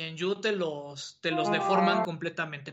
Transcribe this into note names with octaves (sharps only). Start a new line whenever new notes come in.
F4
G#3
G4
F3
A3